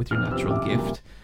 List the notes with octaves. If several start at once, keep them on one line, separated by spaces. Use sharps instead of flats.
E2 F6
C3 F3 C4 E6
C2 D6
A#2 G3 A#3